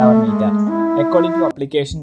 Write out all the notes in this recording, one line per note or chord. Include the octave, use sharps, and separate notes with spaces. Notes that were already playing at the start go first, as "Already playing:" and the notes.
Already playing: A3
G#3
E4